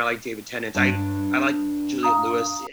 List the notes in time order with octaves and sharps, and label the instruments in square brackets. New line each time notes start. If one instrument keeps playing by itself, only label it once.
[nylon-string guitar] G2 D4
[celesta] F5 A#5 D#6